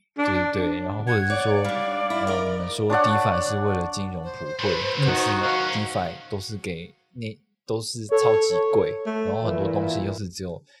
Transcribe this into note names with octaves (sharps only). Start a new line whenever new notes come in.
D4
F#5 G#6
C#5 D5
G3 D4 F5
E4
A#4 D#5
D4 C#5 D5 F#5
C5
F#3 A3 B4
D#3 F#4
B1 C#4 F5
A4 C#5
A3
A#2 E3 E4